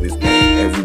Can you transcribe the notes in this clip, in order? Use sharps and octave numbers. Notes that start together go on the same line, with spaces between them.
D#4 F4 A#4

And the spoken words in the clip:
his game, as you